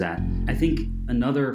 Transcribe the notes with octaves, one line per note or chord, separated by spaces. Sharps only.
F1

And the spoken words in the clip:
at. I think another